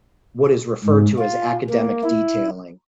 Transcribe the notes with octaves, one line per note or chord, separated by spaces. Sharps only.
G#2
F4
A#3
E4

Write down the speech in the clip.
what is referred to as academic detailing,